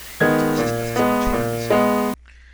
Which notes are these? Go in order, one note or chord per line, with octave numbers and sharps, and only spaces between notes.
D#3 G#3 B3 G#6
A#2
G#3 B3
A#2
G#3 B3